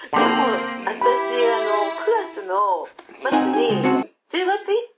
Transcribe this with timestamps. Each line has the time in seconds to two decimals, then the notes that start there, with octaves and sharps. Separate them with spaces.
0.13 D3 A#3 C4 G4
1.01 E4 G4 B5
3.32 C4 D#4 F#5 G#5
3.53 G4 G#5
3.70 C#2 G#3
3.84 C4 C#4 F#4 F#5 A5